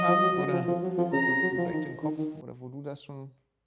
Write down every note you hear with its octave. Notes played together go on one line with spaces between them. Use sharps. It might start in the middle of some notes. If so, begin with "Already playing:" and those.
Already playing: D#5
F3
F#3
F#3
F3
F3
F#3
F3
C#3 A#5
C3
F#3
F3
D#3
D#3
D#3